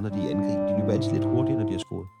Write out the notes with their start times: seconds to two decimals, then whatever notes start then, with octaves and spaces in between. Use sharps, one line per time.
0.10 G3 D4
0.78 G#2 C3 E4